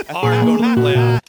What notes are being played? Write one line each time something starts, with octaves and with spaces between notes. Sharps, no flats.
A#2 G#4
A#3
A#3
A#2 F#4
A#2